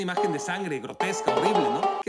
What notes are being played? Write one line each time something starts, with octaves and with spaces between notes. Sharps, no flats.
G#4
A4
A4
A#4
A4
G#4
G4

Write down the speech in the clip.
imagen de sangre grotesca, horrible, ¿no? Que